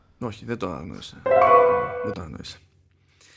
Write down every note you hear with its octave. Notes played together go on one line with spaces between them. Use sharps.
C5
E5
F5
C#6
B4